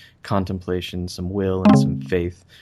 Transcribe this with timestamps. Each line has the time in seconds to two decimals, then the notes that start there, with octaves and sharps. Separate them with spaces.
1.65 G#3
1.69 C4
1.73 C#3